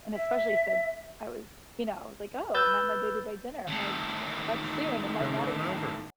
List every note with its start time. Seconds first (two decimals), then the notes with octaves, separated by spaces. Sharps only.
0.12 E5
2.54 B4 E6 G6 A6
3.67 A2 D#3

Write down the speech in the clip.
And especially since I was, you know, I was like, oh, I'm at my baby by dinner. I'm like, that's soon. And my Come on over.